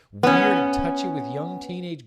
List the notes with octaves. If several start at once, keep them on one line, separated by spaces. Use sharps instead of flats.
B3 C#4